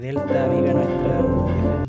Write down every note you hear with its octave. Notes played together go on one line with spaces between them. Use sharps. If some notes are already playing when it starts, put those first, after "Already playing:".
G2 D4
C4 D4
G2 F4
F3
C3 D4
G1
C3 C4
F2 C4
F1
A3
F3 D4